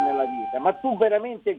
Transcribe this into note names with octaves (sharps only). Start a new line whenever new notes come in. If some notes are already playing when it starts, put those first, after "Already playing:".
Already playing: G5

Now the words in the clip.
nella vita? Ma tu veramente